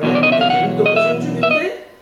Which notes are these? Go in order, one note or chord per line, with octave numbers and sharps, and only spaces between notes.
E2 B2 F#3
D5
D#5
E5
F5
F#5
D#5
E5
E5
D#5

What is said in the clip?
rahminde 29. günde